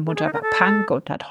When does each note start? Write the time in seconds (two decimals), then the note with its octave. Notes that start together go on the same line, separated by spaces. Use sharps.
0.06 A4
0.15 G#4
0.24 D#4
0.33 A#4
0.42 A4